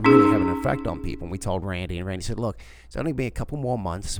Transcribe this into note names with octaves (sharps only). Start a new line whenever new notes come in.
C#4 D#4 G#4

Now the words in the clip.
really having an effect on people. And we told Randi, and Randi said, "Look, it's only be a couple more months.